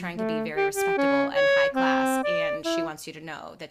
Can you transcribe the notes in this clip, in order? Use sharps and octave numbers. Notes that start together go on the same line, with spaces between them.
A3
G4
G4
C#4
C#5
C4
D5
E4